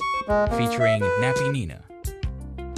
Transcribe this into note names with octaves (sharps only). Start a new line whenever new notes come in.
C#6
G#3
A#3
E5
B4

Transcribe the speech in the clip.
featuring Nappy Nina.